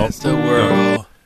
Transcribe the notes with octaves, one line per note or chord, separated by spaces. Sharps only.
D#3 D4
G3